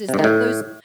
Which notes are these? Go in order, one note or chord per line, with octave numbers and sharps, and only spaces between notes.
C3
G2
D#3
A2